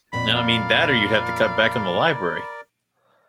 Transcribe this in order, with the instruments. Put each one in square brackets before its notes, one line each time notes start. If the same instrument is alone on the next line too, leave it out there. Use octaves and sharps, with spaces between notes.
[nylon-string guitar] F2 A#2 B3 [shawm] B5
[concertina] A#4 D5 [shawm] F5 [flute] B5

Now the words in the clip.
I mean that, or you'd have to cut back on the library.